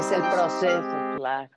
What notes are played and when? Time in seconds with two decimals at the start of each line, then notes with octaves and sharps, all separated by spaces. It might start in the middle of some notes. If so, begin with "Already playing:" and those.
Already playing: G3 C4 D#4 G4
0.19 G5
0.63 G#3 C4 G4 F5